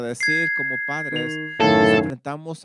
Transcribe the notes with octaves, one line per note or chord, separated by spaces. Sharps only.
G#6 C7
D#3 F7
F#2 A2 D#3 A4 F5